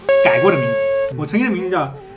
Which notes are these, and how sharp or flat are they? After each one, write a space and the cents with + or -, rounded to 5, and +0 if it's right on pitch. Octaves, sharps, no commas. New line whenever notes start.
C#5 -25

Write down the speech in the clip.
改过的名字，嗯我曾经的名字叫啊、